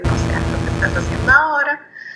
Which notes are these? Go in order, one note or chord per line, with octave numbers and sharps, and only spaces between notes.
A1 E2 A#2